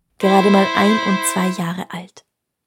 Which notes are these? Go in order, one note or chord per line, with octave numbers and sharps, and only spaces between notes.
E4 C5